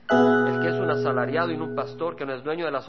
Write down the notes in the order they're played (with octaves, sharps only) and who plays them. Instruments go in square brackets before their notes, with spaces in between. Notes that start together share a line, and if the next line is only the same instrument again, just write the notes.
[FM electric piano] B2 B3 G#4 E5 F#6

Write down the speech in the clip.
El que es un asalariado y no un pastor, que no es dueño de las